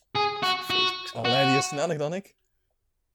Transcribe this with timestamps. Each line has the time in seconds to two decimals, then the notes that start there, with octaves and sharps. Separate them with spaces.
0.15 G#4
0.43 F#4
0.70 F#4
1.25 F#4